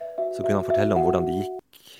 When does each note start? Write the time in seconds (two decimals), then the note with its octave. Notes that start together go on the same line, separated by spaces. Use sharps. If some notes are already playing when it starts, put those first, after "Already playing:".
Already playing: B4 D5 E5
0.18 F#4 E5
0.44 F#4 E5
0.70 F#4 E5
0.96 F#4 F#5
1.22 F#4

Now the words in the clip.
så kunne han fortelle om hvordan de gikk